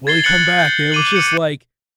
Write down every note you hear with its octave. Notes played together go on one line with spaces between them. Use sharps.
G#6 A6 C7 G7
F#6 A6 C#7 F#7
G6
D6 D#7 F#7
C#7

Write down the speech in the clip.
Will he come back? And it was just like